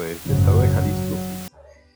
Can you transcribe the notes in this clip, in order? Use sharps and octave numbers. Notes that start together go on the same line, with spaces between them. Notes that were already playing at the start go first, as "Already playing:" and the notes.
G#1 F#2 C#3 F#3